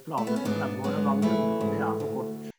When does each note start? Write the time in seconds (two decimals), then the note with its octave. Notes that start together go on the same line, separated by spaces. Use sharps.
0.18 A3
0.27 B3
0.36 C#4
0.45 G#2 B3 D4
0.84 F#3 G#3 B3
1.22 E3 A3
1.61 G#2
2.00 D2